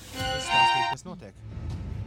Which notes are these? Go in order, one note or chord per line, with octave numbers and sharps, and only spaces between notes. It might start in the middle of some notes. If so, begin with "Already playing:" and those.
C4 F#6
F4 G5 A#5